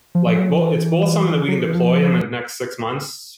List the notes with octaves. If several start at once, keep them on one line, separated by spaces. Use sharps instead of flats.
F3
F3
F#3
F3
E3
F#3
F3
E3
F3